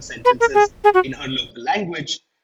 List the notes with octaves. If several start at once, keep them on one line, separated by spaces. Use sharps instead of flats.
B4
A#4
G#4
G#4
F#4